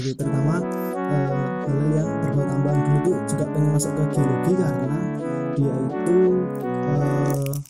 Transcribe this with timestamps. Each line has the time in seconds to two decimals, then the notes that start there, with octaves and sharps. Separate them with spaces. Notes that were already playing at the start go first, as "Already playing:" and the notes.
0.21 C#3 E3 A3 E4
0.57 F#3 B3 E4
0.93 F#3 C#4 F#4
1.27 F#3 B3 F#4
1.63 E3 A3 D4
1.99 A2 E3 G#3 C#4
2.34 D3 F#3 C#4
2.69 D3 A3 D4 F#4
3.06 A2 G#3 C#4
3.41 C#3 G#3 D4
3.77 D3 G#3 C#4
4.12 B2 F#3 B3 D4 F#4
4.48 B2 F#3 C#4
4.83 D3 A3 E4
5.18 C#3 E3 B3 E4
5.55 C#3 E3 A3
5.90 F#3 A3 D4 F#4
6.25 C#3 G#3 B3
6.62 B2 F#3 B3 F#4
6.97 E3 B3 D4 F#4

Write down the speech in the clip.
gitu, terutama eh, hal-hal yang berbau tambang. Dulu tuh juga pengen masuk ke geologi karena dia itu eh,